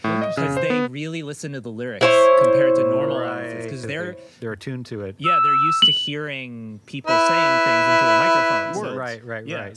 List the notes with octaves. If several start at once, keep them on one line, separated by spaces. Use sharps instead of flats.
A2
D#5
C#3
C5
B3
E4 C5 C#5
E6
F#7
E4 B4